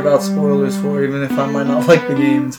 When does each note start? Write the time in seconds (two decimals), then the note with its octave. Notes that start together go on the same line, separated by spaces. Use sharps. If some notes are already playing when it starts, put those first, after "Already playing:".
Already playing: G3
1.30 B3
1.41 A3
1.66 B3
1.92 B3
2.16 D4